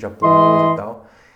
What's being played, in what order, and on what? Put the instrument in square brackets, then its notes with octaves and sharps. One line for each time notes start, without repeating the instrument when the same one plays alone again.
[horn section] E3 D#5 C6